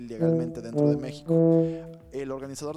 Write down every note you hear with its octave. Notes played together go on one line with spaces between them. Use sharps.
E3
D3
E3